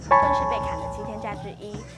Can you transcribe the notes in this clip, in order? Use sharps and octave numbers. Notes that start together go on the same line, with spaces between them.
C#5 G#5 A5 B5 C#6